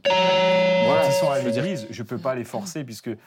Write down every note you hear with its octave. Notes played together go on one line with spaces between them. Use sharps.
C#5 A#5